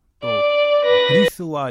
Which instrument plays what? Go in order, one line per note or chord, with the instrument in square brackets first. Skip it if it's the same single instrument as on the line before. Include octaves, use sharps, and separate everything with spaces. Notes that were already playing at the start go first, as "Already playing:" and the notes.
[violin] D5
B4 A#6